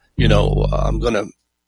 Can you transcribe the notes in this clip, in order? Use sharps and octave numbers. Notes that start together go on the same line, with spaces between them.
G1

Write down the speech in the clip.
you know, I'm going to,